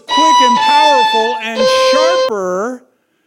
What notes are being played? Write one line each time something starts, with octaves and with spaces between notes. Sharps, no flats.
B5
A5
C5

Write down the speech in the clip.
quick and powerful and sharper